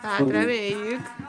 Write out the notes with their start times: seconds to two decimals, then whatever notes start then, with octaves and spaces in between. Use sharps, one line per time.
0.19 C#3
0.25 C3
0.32 G#2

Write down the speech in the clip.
Hát reméljük.